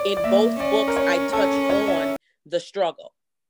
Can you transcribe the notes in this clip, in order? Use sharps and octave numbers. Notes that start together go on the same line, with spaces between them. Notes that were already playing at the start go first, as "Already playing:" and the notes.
Already playing: C#5 D5
D5
A#3 E5
C#4 D5
A#4
C#5
C#4 A4
C#5
E5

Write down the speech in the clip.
in both books, I touch on the struggle.